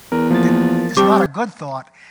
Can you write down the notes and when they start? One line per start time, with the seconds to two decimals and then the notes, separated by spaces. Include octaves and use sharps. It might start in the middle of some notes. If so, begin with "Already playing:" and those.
0.12 E2 A#4
0.31 F3 A#3 A6
0.97 G3 C4 G4 G5 A5 D6